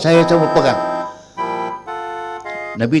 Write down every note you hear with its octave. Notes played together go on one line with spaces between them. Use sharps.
F3 C4 D#4 E4 G6
A#2 F3 G3 E4 G5 B5
F4 A4 F#5
F4 G#4 D#5 F5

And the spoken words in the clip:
saya sama perang. Nabi